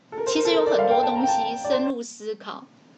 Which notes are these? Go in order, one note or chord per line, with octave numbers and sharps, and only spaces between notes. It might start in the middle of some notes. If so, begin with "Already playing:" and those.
A4
A#4
C5
A#4
A4
A#4
D5
F5
G5
A5
A#5
G5
A5
D5
C5